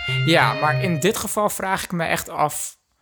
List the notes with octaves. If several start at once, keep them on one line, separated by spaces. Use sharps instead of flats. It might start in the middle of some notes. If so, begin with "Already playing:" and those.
Already playing: F5
C3
C#3
C#3 D#5
C3
A#2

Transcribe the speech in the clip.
Ja, maar in dit geval vraag ik me echt af